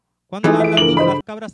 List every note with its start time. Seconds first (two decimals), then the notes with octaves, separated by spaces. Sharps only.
0.44 E3 F3 G#3 D#4 G#4 A4 G#5
0.60 E5 D7
0.77 G2 C#3 D4 A#4 F#7
0.97 C5 D#5 B5